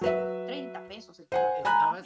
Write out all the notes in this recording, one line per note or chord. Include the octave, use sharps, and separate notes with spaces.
F#3 B4 E5
C5 F#5 G#5
G#5 A#5 B5 F#6